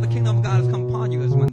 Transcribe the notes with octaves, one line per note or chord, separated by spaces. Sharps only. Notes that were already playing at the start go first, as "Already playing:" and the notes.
Already playing: A#2
B2
C#3